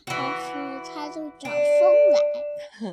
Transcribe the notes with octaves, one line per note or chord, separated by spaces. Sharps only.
E3 F#4
D4